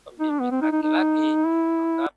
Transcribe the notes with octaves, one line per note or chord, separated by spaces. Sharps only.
D#4
D4
B3
C4
D#4
D#4
D#4
E4